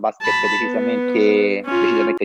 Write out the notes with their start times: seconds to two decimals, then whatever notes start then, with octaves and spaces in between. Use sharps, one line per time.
0.22 A5 B5
0.64 B3
1.66 C#4 F4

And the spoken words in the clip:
basket decisamente, decisamente